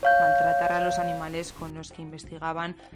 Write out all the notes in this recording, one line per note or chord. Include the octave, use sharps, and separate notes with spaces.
C#5 F5 G6